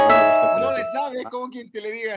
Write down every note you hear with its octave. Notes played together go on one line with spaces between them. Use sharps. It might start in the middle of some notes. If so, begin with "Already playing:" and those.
Already playing: D#4 G#4 C#5
E5